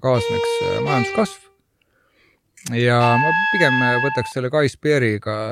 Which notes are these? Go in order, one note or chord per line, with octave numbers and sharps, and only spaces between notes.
A#4
G4
A5 G#6